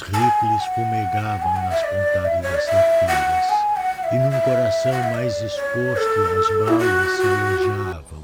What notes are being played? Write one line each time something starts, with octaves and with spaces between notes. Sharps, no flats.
A5
G#5
F#5
G#5
F#5
E5
D5
E5
C#5
D5
E5
F#5
G#5
F#5
E5
E5
F#5
E5
D5
C#5
A4
E4
F#4
F#4
F#4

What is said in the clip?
rifles fumegavam nas pontarias certeiras, e num coração mais exposto as balas se alojavam,